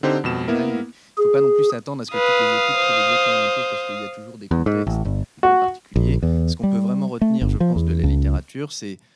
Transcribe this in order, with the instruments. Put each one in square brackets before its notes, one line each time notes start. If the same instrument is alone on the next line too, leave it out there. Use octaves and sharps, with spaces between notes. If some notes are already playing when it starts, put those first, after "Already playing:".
[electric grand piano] D3 C4 D#4 G4 C5
F2 B2 E7
A#3 B3 E4 A#4
[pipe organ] G#4
[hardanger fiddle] B4 [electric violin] F5 D#6
[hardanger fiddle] C5
[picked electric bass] E2
G#2
A1
G1
[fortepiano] F#4
[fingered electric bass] A#1
E2
G3
A3
G1
F3
E2
C#2